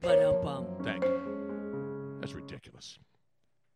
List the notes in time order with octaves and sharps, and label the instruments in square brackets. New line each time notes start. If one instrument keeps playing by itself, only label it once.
[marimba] C5
[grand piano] A#3 [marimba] C#5
[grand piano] F3
F#2
C#4
[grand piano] C#4 [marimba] C5
[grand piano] G#3
G#3
C#3